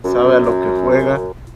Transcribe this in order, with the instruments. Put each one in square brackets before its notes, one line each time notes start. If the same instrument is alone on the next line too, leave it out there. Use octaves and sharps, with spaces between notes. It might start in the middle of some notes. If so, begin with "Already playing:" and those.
[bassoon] F#2